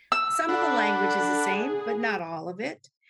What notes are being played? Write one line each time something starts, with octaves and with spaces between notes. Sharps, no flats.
E6
D4 A4 F#5 B5
G#4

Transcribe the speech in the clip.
some of the language is the same, but not all of it.